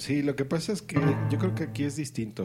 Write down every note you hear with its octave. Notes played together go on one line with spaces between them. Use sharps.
D3
D#3
A2